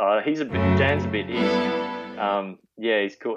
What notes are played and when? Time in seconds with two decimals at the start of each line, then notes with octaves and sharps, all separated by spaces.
0.49 F#2 C#3 F#3 A3
1.35 G3 B3 E4 A4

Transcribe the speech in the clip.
Uh, he's a bit. Dan's a bit. He's, um, yeah, he's cool.